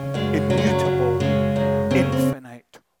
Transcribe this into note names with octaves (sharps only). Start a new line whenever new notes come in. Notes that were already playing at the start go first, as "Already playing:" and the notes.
Already playing: C#3
F#2 G#3
C#3 F#3
G#3
F#3
F#2
C#3 G#3
F#2
C#3 C4
C#4
C4